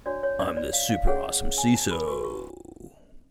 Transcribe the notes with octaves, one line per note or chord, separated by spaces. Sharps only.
D4 F#4 C#5 D5
C#5
D5
D5
F5
F5
C#4 G#4 C#5 F#5
G#5
A5
B5
F#4 B4 C#6
C#6